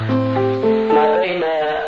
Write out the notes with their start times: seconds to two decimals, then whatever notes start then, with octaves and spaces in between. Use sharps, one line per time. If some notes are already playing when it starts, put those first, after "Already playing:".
Already playing: A2
0.09 C4
0.36 G4
0.63 A3
0.90 A4